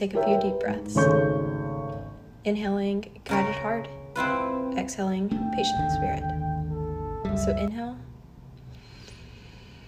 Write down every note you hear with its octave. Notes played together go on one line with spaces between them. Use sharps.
G4 A#4 C#5 E5 G5
B4
G#2
G#1 C#3 A3 C#5 C#6 G6
C#3 A#4 C#5
C4 E4 F4 B4
A3 D4 G5
G#1 D#2 D3
A4
C#2 F#2 G3 E5